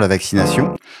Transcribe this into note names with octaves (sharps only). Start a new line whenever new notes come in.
D2 D3 F3 G#3 B3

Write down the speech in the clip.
la vaccination.